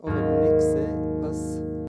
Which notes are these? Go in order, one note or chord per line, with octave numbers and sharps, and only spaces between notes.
D#2 G#2 F#3 A#4 F5